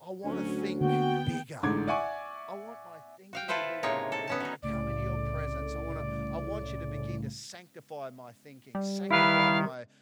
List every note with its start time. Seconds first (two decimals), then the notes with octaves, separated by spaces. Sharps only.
0.24 D2 F#3 C#4
0.81 D3 A#3 B3 F#4 G5
1.63 A1 G#2 D3 D6 G#6
1.87 D5 E5 F#5 G#5 C#6 D6
3.33 F#4 F5 G5
3.48 E4 F4 A4 B4 C5 E5
3.83 A2 C3 G#3 A#3 D#4 C#5
4.12 A4
4.27 B3 C#4 A5
4.40 F#3 D#4
4.62 C2 A2 C#3 D5
8.75 G3
9.11 D#3 E4 B4 F5